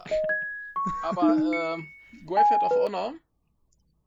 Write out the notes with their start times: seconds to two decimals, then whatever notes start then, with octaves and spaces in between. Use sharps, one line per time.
0.11 D#5
0.29 G#6
0.76 C#6
1.22 D#4
1.53 C#7
2.37 G#5
2.71 B4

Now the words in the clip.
fuck. Aber ähm, Graveyard of Honor,